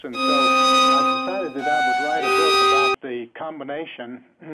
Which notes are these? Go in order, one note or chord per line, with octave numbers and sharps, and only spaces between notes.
C4 D#6
F#5
G4 D#6